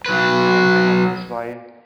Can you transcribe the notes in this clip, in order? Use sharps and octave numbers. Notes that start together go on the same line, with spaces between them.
F#3 B4